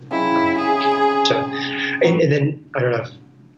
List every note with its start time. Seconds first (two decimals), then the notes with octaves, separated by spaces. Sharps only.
0.11 C#3 F#3 C4 D#4 E4
0.59 G#4
2.03 A2 F#3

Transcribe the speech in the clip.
um, so, and, and then I don't know.